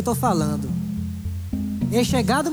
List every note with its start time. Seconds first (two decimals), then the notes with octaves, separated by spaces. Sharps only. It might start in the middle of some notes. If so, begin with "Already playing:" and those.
Already playing: F2 D#3 F#3
0.13 C3
0.27 F3 G#3
0.41 F2
0.69 C3 F3 G#3
0.97 F2
1.25 F2
1.53 F2 G#3 C4
1.81 C3 F#3 A#3
2.09 F2 D#3 F#3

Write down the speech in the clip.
estou falando. É chegado o